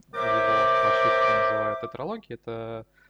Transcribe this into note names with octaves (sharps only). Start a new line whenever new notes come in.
A#4 C5 C#5 E5 G5 D6